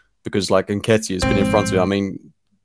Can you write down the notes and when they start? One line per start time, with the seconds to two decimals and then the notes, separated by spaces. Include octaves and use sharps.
1.22 A#1 G#2 C4